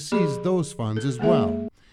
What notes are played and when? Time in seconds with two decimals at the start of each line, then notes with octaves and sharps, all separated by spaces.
0.12 F3 G4 G#4 B5
0.97 A4
1.19 G#3 A#3 G#4 E5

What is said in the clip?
seize those funds as well.